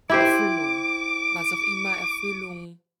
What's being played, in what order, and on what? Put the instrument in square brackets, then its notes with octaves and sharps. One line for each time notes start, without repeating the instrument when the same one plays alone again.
[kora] E4 G4 C5 [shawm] D6